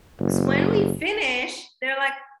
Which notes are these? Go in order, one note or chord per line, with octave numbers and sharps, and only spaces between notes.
F#1